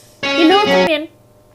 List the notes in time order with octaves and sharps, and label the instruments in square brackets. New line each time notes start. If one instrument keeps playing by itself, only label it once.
[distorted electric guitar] C#4 C#5
G#4
[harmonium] F#3 [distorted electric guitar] C#4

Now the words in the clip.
Y luego también,